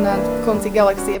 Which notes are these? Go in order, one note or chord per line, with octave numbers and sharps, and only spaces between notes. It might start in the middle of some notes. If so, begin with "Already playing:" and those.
Already playing: G2 E3 A#3 D4 E4 B4
E3 A#3 E4 B4
G3
C#4 F#4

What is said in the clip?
na konci galaxie